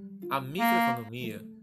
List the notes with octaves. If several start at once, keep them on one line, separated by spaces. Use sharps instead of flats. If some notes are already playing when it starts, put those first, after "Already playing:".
A#3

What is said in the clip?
a microeconomia